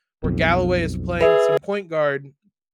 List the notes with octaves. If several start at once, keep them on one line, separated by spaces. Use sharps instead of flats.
B1 F2
G#4 B4 E5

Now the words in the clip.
where Galloway is playing some point guard